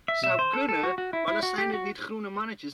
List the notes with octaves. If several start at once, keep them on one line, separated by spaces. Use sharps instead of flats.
E5
E5
C5
A4
A4
F#4
F#4
E4
E4
F#4
G4
F#4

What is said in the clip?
Zou Mhm. kunnen, maar dan zijn het niet groene mannetjes.